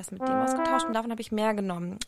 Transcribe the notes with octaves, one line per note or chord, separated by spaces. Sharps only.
C4
E4